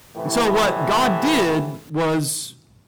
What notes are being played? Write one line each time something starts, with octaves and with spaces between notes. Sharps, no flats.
A2 C3 E3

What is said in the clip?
So, what God did was